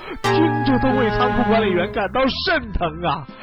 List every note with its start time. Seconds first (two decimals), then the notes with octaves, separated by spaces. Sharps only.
0.24 A#2 G4 A4 G#5 A#5 C6
0.89 G#3